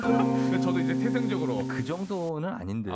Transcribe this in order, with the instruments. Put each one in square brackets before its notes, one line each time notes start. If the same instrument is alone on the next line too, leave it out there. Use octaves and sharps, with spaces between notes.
[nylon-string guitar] C3 A#3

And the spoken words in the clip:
저도 이제 태생적으로 그 정도는 아닌데요.